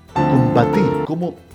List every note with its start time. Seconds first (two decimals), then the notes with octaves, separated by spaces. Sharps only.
0.15 D2 D3 F3 C4 A5
0.62 A4
0.73 A#4